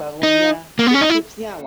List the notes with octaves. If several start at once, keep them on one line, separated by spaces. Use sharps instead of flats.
D#4
A#3
B3
C#4
D#4
E4